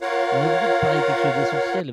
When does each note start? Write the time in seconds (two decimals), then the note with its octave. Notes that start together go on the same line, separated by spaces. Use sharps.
0.01 F4 A#4 C#5 F5 F#5